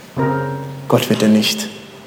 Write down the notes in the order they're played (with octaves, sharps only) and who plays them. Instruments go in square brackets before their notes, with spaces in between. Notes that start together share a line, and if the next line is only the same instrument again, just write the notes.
[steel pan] C#3 C4 A#4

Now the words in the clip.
Gott wird dir nicht,